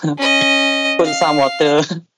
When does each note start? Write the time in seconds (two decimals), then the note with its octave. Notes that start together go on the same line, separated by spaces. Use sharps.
0.18 C#4 D#5
1.04 F5